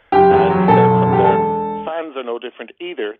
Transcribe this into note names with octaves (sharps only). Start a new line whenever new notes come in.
F#1 G4
E2
F#3
B2 A4
F#1
E2
G4
E1 A4